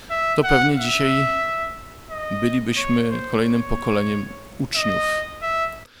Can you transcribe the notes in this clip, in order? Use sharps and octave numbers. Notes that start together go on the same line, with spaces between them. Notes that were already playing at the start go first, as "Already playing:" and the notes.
E5
F#5
E5
D#5
C#5
C5
C#5
D#5
E5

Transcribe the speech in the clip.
to pewnie dzisiaj bylibyśmy kolejnym pokoleniem uczniów.